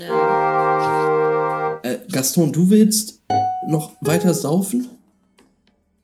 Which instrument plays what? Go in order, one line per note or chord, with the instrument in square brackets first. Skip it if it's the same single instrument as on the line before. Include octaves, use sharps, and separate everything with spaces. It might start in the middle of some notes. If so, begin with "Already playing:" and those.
[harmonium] D#3 A#3 G4 A#4 C5
[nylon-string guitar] F#5
G#4